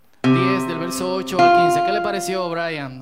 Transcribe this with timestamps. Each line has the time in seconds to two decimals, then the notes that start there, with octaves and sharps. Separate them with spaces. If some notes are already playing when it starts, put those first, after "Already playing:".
0.24 C3
1.39 F4